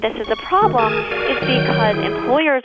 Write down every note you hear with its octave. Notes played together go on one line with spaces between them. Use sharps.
C#6
D#3 A3 F#4
G#4 A#4 G#5 A5
F#4 A#4 D5 F5 G#5
D#3 F#3 G5 G6
E4 G#4